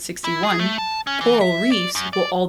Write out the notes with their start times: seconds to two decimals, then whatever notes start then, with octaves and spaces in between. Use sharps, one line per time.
0.24 E4
0.43 G#4
0.59 A3
0.78 A5
1.07 C#4
1.21 E3
1.41 E5
1.72 D5
1.95 F#2
2.13 D5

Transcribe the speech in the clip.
61, coral reefs will all